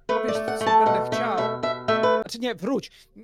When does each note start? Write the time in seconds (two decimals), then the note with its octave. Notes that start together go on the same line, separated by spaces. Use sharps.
0.09 A3 B4
0.28 D5
0.35 A3
0.48 F#5
0.61 A3
0.66 A5
0.86 B2 F#5
1.12 A3 E5
1.37 B2 E5
1.63 B2 E5
1.88 A3 E5
2.03 B4